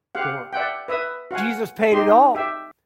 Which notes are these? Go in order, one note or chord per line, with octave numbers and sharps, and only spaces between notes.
G4 F5 F#5
D5 E5 F#5 G5
B4 E5 D#6
F#4 F5 F#5 G#5
D#4 G4 D#5 C6
G4 E5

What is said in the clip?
for us. Jesus paid it all,